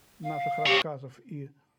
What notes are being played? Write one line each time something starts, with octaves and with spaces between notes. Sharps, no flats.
F5
C4 G4 C#5